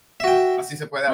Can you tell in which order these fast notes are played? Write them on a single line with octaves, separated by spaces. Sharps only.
E5 F#4 G5